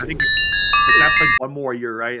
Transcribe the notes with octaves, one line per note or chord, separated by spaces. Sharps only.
A6
F7
G#6
D6
A#6
C7